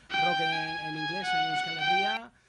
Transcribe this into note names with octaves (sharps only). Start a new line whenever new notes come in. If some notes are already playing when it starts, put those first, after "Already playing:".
G5
G#5
G#5
F#5
F#5
G5